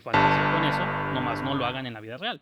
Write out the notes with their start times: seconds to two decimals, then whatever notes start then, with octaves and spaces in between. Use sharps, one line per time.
0.13 G1 G2 A5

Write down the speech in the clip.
fantasía con eso, nomás no lo hagan en la vida real,